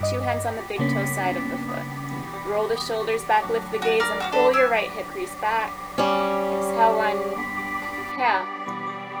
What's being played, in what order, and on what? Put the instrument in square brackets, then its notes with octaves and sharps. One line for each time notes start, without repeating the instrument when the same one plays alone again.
[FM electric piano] G2 D#5
C#3 A#3 C#4
[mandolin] F#4 D5
A#4 D5 A#5 F6
F#4 C5 F5
D4 A4 B4
G#5 E6
[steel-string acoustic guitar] G3 C#4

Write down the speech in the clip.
Two hands on the big toe side of the foot. Roll the shoulders back, lift the gaze, and pull your right hip crease back. Exhale, one. Inhale.